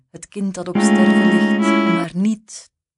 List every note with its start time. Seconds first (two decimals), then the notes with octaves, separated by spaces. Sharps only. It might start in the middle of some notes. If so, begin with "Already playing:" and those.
0.75 G#3 A3 C#4 D#4 F4 G5
1.61 C#4 E4